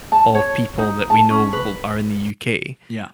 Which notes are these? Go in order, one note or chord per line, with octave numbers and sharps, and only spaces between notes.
A5
C#5
D#4
A5
C#4
B4